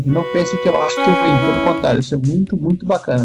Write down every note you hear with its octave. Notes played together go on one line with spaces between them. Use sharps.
F#4 B4
C#4 G#5
E4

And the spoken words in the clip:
E não pense que eu acho tudo ruim, pelo contrário, isso é muito, muito bacana.